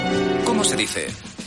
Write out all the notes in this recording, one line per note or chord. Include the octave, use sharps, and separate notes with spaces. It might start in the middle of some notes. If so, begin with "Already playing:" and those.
Already playing: C3 F#3 A#3 D4 F#4 C5
G4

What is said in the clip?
¿Cómo se dice?